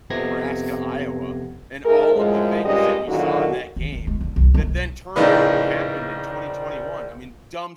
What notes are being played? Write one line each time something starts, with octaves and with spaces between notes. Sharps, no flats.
F2 C3 B3 G#6 A#6
A3 D#4 G#4 A#4
F#2 A2 F3 G#3
G2 A#2 G3 G#3 C#4 D#5
E2 A#2 D3 D#3 F#3 F#4
D#3
D#3
G#3
D3
B1
C2
B1
A#1 A2 C#3 D#4 B4